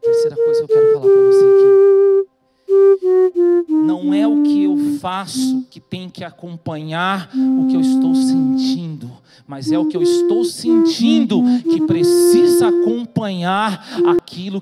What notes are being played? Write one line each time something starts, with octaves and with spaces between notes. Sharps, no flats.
A#4
A#4
A4
G4
G4
F#4
F4
D#4
D4
C4
C4
D#4
F#4
F4
E4
A#3
B3
E4
D#4
E4
F4
F4